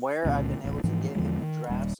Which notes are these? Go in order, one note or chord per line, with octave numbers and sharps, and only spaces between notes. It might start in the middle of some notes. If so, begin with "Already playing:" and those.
C#2 A#2 D3 C4
D1 A1
G#2 E3 F3
E2 D3 F3 G#3
D#3
D#1 G3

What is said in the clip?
where I've been able to get him in drafts